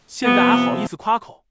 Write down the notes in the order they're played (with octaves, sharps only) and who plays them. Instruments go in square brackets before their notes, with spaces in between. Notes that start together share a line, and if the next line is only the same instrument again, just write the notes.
[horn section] C3 F3 B3